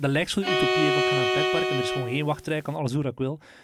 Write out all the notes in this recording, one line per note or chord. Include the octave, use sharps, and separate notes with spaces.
F#4 D#5